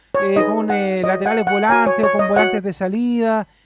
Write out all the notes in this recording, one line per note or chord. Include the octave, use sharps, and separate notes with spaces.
C#5
D#4 G#4 B4 D#5
F#5
F#4 C#5 D#5
F#5
F#5
F#4 C#5 G#5
C#5
C#5
D#5
F#4 C#5 F#5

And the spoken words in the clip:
eh, con eh, laterales volantes o con volantes de salida,